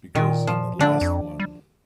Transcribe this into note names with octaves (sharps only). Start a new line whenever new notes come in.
A#2 D#3
F3
D3 D4
F2
G3